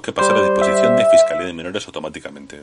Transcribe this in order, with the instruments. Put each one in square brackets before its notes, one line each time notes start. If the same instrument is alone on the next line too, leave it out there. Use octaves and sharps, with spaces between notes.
[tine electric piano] G3 C5 D6
[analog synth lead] E5